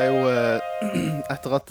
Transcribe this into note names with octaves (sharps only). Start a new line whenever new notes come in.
C5 D#5 F5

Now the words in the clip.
er jo eh, Etter at